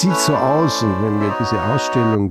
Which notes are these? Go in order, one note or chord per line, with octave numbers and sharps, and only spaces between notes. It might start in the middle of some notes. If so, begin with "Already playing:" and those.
Already playing: A3 C#4 E4
B4 C#5
C5 D5
E5
B3 D#4 F#4 C#5 D#5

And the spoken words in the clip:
sieht so aus, und wenn wir diese Ausstellung,